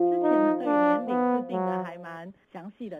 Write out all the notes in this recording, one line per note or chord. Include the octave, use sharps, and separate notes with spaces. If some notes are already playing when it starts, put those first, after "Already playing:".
Already playing: F3
D#4
D4
B3
F#3